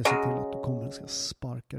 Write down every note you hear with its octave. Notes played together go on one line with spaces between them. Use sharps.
C#3 F#3 G#3